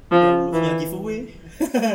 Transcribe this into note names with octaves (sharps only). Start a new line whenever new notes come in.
F3
E3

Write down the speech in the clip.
udah lulusnya giveaway.